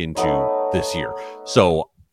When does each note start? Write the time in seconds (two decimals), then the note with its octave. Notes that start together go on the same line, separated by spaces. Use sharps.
0.15 A3 B3 D#4 C#5